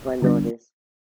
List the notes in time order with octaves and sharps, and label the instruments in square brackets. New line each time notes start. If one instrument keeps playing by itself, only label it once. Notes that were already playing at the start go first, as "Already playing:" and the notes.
[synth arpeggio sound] D3 G3 B3 D4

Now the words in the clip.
valores,